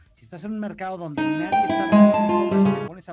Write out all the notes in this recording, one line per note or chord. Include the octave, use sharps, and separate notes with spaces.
D#4
G5
E4
G#3
A5
F4
G3
C#3